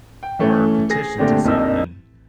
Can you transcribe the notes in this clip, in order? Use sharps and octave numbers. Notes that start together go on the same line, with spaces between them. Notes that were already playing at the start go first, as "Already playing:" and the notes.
G5
E3 A3 C#4
G#4 A#6
A#2 D3 A3 C4 D4 G4
A#1 F2 A#3 D4 D#4 E6